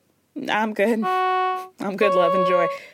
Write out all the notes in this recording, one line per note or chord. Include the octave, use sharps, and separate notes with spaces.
F#4
C#5